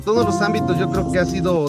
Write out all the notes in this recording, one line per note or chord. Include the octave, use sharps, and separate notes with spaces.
G2 E3 F4
E2 C#3 E3
F2 E3